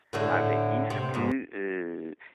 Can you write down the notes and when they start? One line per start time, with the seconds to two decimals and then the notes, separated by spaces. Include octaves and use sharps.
0.13 A2 D3 A3
0.90 C3
1.14 F2 G#2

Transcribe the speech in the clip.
há a velhice que